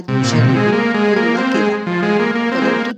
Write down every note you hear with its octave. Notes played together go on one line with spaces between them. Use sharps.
C3
A#2
D#3
C3
G#3
A#3
G#3
A#3
C4
G#3
F3
G#3
A#3
A#3
C4
G#3
A#3